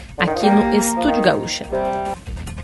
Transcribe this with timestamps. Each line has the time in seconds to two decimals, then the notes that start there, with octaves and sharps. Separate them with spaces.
0.18 D3
0.27 D#3
0.35 F3
0.43 G3 A#3
0.97 F3
1.07 D#3
1.71 C3 G3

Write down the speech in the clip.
aqui no Estúdio Gaúcha.